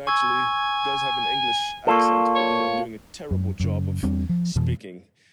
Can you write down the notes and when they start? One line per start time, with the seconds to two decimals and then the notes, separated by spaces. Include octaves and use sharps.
0.07 G#5 C#6 E6 G#6
1.87 A#3 F4 A4 A#4 D5 C#6
2.35 C#5
3.31 F#2
3.60 F#2 C#3
4.03 E2 G3 C4 D4
4.29 F3
4.55 F2 B2 E3